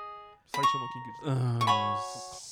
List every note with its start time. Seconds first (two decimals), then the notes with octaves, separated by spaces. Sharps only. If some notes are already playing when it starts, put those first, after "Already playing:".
Already playing: G#4 D#5
0.54 B5
0.63 A#5 C#6
1.61 C#6
1.67 F#4 C#5 G#5 B5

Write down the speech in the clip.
最初の緊急事う態ん、はい。そっか。